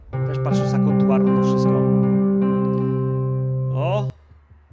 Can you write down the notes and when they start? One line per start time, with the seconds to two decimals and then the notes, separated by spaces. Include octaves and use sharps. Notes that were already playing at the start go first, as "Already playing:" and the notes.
0.13 C3
0.51 G3
0.89 C3
1.26 C4
1.65 G3
2.03 C3
2.41 C4
2.80 C4